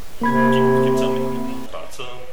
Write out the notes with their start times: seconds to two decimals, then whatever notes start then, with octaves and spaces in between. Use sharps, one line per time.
0.21 C3 A#3 B5 G#6